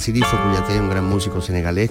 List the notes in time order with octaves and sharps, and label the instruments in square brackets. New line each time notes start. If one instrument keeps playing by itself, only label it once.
[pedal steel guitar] A4 C#5 F5 D6